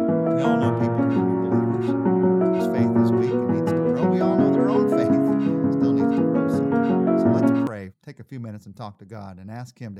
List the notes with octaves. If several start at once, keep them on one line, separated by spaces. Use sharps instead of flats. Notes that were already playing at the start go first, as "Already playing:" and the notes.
Already playing: A#3 C#4 E4
E3
E4
A#3
A#2
A#2
C#4
F#3
F#4
A#2
F#4
C#4
F#3
F#3
E4
A#3
A#2
A#2
F#4
B3
E3
E3
B3
F#3
E4
C#3
B3
G#3
E4
C#3
G#3
E3
C#3
C#3
A#3
E3
C#4
C#3
A#3
F#3
E4
A#2
C#4